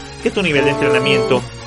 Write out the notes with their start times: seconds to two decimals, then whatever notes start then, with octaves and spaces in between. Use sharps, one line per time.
0.55 A3 D4
1.02 G3 C#7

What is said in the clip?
que tu nivel de entrenamiento,